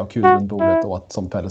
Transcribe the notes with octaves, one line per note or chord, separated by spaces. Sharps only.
F#4
E4